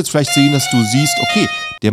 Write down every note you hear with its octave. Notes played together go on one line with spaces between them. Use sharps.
F5
F#5
F5
D#5